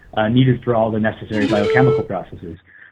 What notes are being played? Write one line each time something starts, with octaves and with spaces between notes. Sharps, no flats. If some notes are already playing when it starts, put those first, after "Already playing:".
D#4
C#4
E4
A#4
A4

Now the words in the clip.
uh, needed for all the necessary biochemical processes.